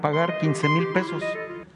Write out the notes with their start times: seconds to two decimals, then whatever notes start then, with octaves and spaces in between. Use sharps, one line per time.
0.13 C6
0.28 D#5
0.45 G4
0.63 C6
0.79 G4
0.94 E4
1.08 F4
1.21 D#5
1.35 A4
1.48 F4